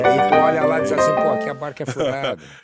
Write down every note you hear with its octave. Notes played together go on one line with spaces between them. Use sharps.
G3 D5 F#5
D5 F#5
C3 D#5 G5
C3 D5
D5
G3
C5 D#5
A3 D#5 G5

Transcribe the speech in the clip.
É, tenho, e tu olha lá e diz assim, pô, aqui a barca é furada.